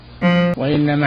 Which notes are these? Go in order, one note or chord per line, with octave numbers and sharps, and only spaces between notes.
F3